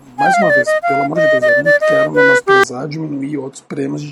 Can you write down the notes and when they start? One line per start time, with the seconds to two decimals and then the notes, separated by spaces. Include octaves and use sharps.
0.19 G#5
0.26 G5
0.34 F5
0.42 D#5
0.50 D5
0.66 D#5
0.83 F5
1.15 D#5
1.42 D#5
1.49 D5
1.65 D5
1.81 D#5
2.15 B4
2.47 G4